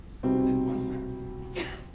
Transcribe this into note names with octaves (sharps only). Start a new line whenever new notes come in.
C2 B2 G3 B3 C4 D#4